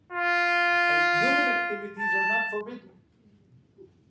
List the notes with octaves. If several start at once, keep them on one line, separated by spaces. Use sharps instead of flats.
F4
A5